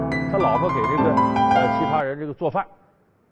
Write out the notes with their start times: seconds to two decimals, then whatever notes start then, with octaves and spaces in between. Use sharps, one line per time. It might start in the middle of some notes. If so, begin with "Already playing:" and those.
Already playing: D2 C3 E3
0.12 B6
0.40 D6
0.55 B5
0.69 C6
0.84 C6
0.98 A2 G3 C4 A5
1.17 B5
1.36 G5
1.51 G5
1.56 F5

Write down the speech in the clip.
他老婆给这个呃其他人这个做饭，